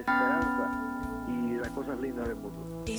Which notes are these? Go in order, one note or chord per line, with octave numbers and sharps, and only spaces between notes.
B3 C#4 G5 B5 F6 A6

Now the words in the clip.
esperanza y las cosas lindas del mundo. Y